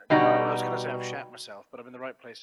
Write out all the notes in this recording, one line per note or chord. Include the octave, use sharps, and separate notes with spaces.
B2 G3 D#4 F#4